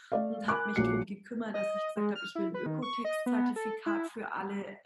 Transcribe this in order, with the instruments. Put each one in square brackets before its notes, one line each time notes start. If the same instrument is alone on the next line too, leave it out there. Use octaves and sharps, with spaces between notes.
[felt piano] A3 D5 F5
A#4 G#5 B5 D6 F#6
A#1 A#2 F#3 C7 C#7
[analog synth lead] D#5
G#3
F6
E4
B4
D#3
C#6
D#5
B3
A4
E4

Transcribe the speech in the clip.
und habe mich darum gekümmert, dass ich gesagt habe, ich will ein Ökotext-Zertifikat für alle,